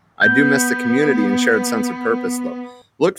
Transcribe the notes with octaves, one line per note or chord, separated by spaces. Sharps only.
B3 G6